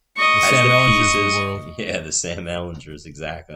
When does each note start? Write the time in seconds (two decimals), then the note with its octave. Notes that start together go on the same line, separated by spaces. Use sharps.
0.17 D#5 C#6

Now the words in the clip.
The has Sam the Ehlingers pieces. of the world. Yeah, the Sam Ehlingers, exactly.